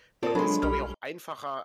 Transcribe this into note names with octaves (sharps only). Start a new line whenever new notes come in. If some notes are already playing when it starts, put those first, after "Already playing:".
C4 F4 A4 A#4 D5 D#6
F#3 G#3 D4 A4 B5 C6
B1 G3 F6